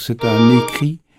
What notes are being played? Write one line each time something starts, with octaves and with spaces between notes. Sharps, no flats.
D#4 G#4 A#4 D6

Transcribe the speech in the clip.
c'est un écrit